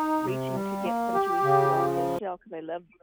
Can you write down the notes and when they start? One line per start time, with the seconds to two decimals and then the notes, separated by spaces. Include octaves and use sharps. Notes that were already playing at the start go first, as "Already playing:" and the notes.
Already playing: D#4
0.24 C3
0.54 G3
0.84 A#3
1.14 G4
1.44 C#3
1.74 F3